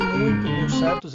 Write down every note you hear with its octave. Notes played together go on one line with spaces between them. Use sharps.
A#4
C#3
G#2
D3
D2
C4
G#4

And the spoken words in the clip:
muito com certos